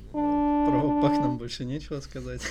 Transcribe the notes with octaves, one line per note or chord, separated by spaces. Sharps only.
D4
D4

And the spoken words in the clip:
Про пак нам больше нечего сказать.